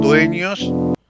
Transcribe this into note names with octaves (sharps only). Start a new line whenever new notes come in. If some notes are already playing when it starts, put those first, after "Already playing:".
Already playing: D2 D3 A3 E4
F2 C3 F3 B3 D4